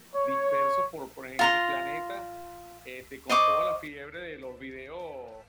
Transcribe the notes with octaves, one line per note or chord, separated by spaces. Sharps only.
C#5
F4 A#5 C6
C5 D#5 C#6 D6